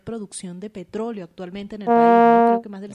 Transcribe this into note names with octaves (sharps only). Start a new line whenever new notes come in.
A#3